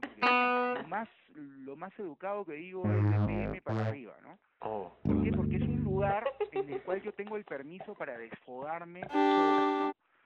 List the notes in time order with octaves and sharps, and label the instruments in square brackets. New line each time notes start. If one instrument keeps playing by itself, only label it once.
[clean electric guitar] B3 [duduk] B4
[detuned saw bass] G#2
G#1
A2
[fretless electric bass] G1 D2
[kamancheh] D4 G4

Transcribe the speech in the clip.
Porque lo más, lo más educado que digo es de PM para arriba, ¿no? Oh, ¿Por qué? Porque es un lugar en el cual yo tengo el permiso para desfogarme todo, ¿no?